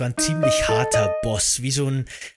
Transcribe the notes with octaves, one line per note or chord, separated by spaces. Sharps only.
D#4
D#5
A4
D#5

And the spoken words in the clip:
war ein ziemlich harter Boss, wie so ein